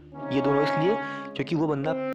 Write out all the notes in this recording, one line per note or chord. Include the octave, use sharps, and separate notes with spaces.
C3 D#3 A#3 C#4
C#3 G#3
C4